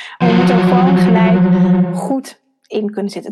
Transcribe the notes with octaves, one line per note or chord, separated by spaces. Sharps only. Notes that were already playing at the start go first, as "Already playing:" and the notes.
F3 F#3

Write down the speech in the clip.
Maar je moet er gewoon gelijk goed in kunnen zitten.